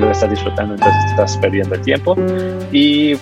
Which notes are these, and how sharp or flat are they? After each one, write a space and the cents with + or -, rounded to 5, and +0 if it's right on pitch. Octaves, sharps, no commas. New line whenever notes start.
G4 +5
A5 -40
F#3 +0